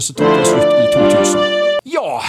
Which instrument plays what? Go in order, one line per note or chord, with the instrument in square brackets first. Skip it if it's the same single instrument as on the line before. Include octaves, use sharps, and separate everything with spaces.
[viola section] D3 F3 A3 E4 C5
D5
G3 D4 F4
D5